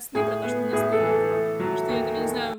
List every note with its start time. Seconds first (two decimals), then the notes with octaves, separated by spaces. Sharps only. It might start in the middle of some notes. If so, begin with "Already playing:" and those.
0.15 A2 G#4
0.43 B3
0.72 A2 G#4
0.92 A4
1.01 E3
1.11 A4
1.31 A3
1.60 F#3
1.88 D#2
2.17 D#3